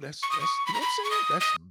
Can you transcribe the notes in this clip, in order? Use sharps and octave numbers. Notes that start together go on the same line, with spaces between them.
C#6
D#6
C#6
B5
A#5
B5
C#6
D#6
D#6